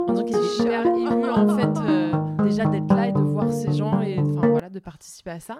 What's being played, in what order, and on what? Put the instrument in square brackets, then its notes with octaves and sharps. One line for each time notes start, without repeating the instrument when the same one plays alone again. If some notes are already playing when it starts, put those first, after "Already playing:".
Already playing: [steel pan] F4
A#3
G#4
A#3
F4
A#3
G#3
D#3
D#4
D#3
G#3
D#3
G3
D3
A#3
D3
G3
D3
A#3